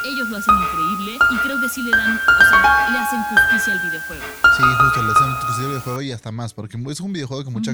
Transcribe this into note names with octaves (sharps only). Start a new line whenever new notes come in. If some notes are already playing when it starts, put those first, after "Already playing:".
Already playing: F6
D#6
F6
G6
F6
G6
C#6
G#5
G6
F6
D#6
D#6
D#6